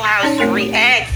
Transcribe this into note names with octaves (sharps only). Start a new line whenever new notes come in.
C#4 D#4 C#5 D5 A5
A3 C4 A#4 C#5 C6
G4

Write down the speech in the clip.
how to react